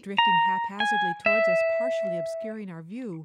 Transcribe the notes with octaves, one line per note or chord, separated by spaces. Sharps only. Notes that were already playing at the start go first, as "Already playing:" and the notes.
A#5
G#5
E5